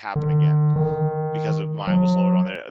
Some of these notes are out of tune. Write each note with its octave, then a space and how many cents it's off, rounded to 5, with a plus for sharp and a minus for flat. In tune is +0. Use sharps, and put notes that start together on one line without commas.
D3 +40
D#3 +0
F#3 -40